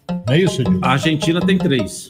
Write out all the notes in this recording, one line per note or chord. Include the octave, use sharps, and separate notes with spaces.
F3
D#4
G#3
F#2
F3
D#4
G#3
F#2
F3
D#4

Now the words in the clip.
Não é isso, Edilson? A Argentina tem três.